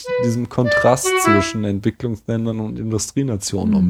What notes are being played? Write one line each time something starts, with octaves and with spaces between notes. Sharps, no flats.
B4
D5
F#4
E4